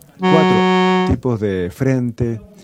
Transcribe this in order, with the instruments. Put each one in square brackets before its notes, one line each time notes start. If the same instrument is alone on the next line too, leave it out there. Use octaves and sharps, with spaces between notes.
[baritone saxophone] F#3